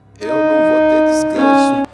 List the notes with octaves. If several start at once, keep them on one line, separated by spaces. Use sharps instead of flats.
D#4
C#4